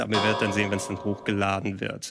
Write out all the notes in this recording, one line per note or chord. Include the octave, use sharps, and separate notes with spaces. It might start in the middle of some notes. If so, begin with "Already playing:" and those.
A1 F2 C#3 C4 C#5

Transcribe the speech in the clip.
Aber ihr werdet dann sehen, wenn es dann hochgeladen wird.